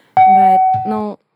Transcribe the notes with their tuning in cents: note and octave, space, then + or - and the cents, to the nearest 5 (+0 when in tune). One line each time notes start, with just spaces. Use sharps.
F#5 +30